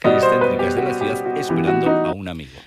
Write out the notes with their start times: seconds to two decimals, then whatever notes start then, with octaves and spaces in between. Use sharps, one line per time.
0.04 B2 G3 B3 D#5
0.23 C5
0.41 B4
0.59 G4
0.77 F#4
1.01 G4
1.26 F#4
1.49 E3 B3 G4
1.67 F#4
1.86 D#4